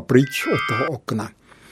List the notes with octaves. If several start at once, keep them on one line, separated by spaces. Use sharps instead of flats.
G6 B6
E6 F6 G6 C7 C#7 D#7
D6 D#6 G6 C7 C#7 G7
D6 D#6 F6 G6 D7